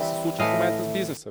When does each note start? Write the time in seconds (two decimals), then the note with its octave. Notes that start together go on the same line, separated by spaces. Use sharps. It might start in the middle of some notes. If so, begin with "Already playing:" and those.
Already playing: E3 G3 C4 E4
0.39 A2 E3 A3 D#5 F5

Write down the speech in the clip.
да се случи в момента с бизнеса